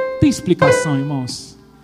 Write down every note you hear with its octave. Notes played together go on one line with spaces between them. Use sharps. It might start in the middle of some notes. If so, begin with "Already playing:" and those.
Already playing: C5
C5
B4